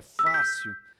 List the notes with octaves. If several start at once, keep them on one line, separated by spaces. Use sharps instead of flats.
E6
B6
G6